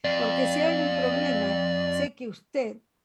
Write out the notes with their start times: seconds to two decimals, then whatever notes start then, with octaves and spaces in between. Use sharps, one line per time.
0.04 F2 D5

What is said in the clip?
Porque si hay algún problema, sé que usted